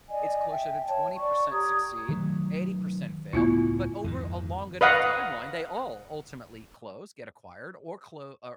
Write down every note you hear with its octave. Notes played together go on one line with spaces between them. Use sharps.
D5 D#5 G#5
E5 G5
C#5 A5
D5 C#6
G4 A#5 D#6 G#6
D#3 F#3 A3
C#2 A2 B3 E4 F4
F2 G#2 D#3
B4 D#5 F5 F#5